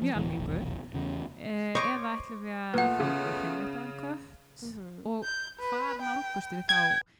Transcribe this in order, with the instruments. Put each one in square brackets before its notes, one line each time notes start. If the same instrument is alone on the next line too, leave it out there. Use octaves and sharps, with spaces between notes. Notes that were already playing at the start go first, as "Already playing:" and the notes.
[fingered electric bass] F3
D1 A#1 B2 E3
F1 B1 E2
E2 C#3
[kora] C5 C#5 D#5 [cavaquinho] C#6 D6
[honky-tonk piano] A#2 [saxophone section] A3 B3 F4 [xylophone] B4 F#5
[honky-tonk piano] C#3
[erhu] G6
B4
G5
[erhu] G5 [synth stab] G#6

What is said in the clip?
mjög algengur eh, eða ætlum við að fá okkur hreinrættaðan kött Mhm. og hvar nálgustu við þá